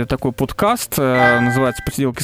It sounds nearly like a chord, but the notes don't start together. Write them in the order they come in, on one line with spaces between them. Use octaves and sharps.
B6 G5 G6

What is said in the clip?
такой подкаст, э, называется «Посиделки